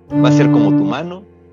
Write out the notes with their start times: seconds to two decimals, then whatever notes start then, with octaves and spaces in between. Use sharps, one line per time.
0.11 D3 D4